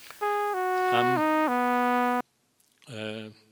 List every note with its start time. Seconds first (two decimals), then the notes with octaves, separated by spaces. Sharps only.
0.21 G#4
0.54 F#4
1.17 D#4
1.48 B3